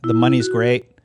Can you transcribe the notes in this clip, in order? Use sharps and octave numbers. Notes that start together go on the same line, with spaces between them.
E4
F#4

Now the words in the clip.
The money's great,